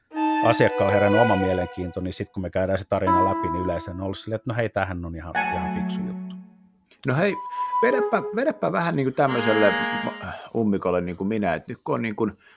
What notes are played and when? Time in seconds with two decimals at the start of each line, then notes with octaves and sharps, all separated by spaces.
0.12 D#4 A5
0.67 B4 F#5
3.07 E4
5.35 F#3 A3 F#5 G#5 A5
7.32 B5
7.51 B5
7.66 B5
7.90 G#4
9.28 G#3 A#3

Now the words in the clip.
asiakkaalla herännyt oma mielenkiinto, niin sitten kun me käydään se tarina läpi, niin yleensä on ollut silleen, että no hei, tämähän on ihan, ihan fiksu juttu. No hei, vedäpä, vedäpä vähän niin kuin tämmöiselle ummikolle niin kuin minä, että nyt kun on, niin kuin,